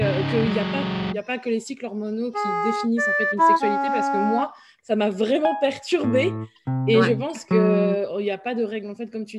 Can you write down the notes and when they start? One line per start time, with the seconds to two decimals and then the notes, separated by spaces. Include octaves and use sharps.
0.01 C#3 D#4
0.45 F#3 G#3
2.34 G#4
2.98 D5
3.38 E4
3.61 C#4
5.45 G#5
6.04 A2
6.67 C3
7.51 F#3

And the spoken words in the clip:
euh, qu'il n'y a pas il a pas que les cycles hormonaux qui définissent en fait une sexualité parce que moi ça m'a vraiment perturbée et je pense que oh, il n'y a pas de règle en fait comme tu